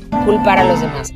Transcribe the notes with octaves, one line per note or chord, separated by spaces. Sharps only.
A3 B3 D4 A5
C2 A4 A#5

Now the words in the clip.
culpar a los demás.